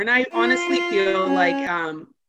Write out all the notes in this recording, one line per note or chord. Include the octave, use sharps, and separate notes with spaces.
F4
F4
C#4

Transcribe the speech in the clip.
And i honestly feel like um,